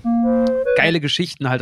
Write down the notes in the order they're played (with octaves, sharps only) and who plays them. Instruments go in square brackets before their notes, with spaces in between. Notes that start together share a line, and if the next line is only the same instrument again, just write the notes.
[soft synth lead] A#3
[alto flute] C5
[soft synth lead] B4 [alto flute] C#5
[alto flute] G#3 [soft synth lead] A6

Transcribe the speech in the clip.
geile Geschichten halt.